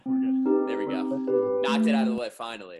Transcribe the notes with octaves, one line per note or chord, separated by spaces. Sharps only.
C4
D#4 G4 B4
C4
D#4 G4 B4
A3